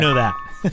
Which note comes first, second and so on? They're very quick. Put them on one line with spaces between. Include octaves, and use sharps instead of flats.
D#6 A6 C#6